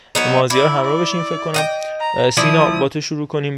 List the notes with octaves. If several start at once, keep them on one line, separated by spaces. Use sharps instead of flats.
F#3 B3 D#4
E4 D5
D5
D#5 F#5 G5
A#5
F3 E4 D5 D#6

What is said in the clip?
مازیار همراه بشیم فکر کنم. سینا با تو شروع کنیم.